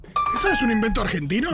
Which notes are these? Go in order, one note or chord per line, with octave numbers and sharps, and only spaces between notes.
D6
D6
D6
G#5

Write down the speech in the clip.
¿Eso es un invento argentino?